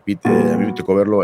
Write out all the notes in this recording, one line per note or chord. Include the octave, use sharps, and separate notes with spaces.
A#2 G3 B3 F#4